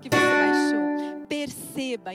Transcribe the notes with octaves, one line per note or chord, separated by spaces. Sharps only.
D4 F#4